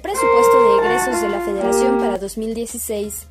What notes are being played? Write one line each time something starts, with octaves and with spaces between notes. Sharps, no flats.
A#4 C5
F#4 A5
F4
A#3 G4